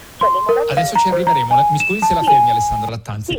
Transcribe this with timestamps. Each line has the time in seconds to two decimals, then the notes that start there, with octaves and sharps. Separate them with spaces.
0.21 C6
0.49 A#4
0.77 F5
0.95 A#5
1.12 C5
1.27 A#5
1.51 G#5
1.80 E7
2.02 A5
2.27 G#5